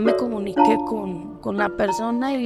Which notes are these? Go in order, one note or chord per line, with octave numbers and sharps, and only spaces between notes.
F#4 A4 A#4 C#5 D5 E5
D4 F4 C#5 F5 A5 A#5
F4 B4
A#5